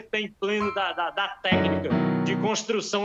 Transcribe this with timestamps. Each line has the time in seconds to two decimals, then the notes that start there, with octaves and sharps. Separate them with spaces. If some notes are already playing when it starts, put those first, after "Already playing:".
0.60 C6 E6 D7
1.52 F#2 D3 E3 F#3 C#4 D#4
1.90 B2 D#3 F#3 E4